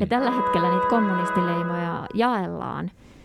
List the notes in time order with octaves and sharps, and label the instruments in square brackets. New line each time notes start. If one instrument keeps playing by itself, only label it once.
[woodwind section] E3 F#3 G#3 F#4 G#4 B4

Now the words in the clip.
Ja tällä hetkellä niitä kommunistileimoja jaellaan,